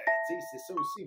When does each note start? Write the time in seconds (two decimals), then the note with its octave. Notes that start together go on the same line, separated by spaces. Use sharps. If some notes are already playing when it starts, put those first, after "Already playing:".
0.07 E5 A5 A#6
0.77 C#6